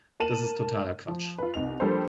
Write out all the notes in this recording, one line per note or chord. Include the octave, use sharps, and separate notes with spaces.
A#3 A#4 A5 D#7 E7 F#7
F3
F4 B4
C2 D#4 F7
F3 G3 A#3 D4 A4 C5